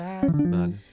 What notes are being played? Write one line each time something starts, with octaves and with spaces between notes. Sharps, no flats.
C#4
E3
D3
D4
F3